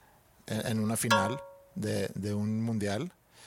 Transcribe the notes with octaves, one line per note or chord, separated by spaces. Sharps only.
C#5 A#5 B5 C#6 F6 G#6